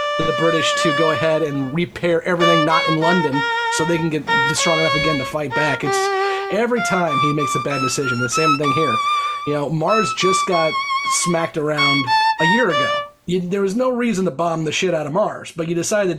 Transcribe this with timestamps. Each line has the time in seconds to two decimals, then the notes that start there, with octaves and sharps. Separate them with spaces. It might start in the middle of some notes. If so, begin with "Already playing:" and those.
Already playing: D5
2.40 D5
2.70 C#5
3.02 A#4
3.33 A#4
4.27 A#4
4.58 C#5
5.51 A#4
5.83 G4
6.77 F5
7.08 D6
7.40 D6
7.71 E6
8.02 F6
8.33 E6
8.64 D6
9.89 E6
10.21 D6
10.52 C#6
11.77 C#6
12.08 A5
12.39 A#5
12.70 D5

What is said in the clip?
the British to go ahead and repair everything not in London so they can get strong enough again to fight back. It's every time he makes a bad decision. The same thing here. You know, Mars just got smacked around a year ago. You, there was no reason to bomb the shit out of Mars, but you decided